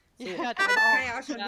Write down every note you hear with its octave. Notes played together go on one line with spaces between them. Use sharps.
G4
B4
A5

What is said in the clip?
So, ja, das, das kann ja auch schon ja.